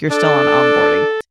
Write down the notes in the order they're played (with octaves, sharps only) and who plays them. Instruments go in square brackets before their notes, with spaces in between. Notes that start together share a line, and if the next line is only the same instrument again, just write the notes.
[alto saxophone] D4 [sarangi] A4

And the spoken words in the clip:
You're still on onboarding.